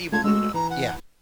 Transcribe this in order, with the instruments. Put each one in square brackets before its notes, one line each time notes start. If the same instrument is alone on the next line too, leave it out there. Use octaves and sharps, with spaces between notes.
[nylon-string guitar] A3 F4 A5 [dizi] G#6
[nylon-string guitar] G#3 A3 F#4 [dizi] E6
[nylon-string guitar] E3 [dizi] A#5
[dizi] F#5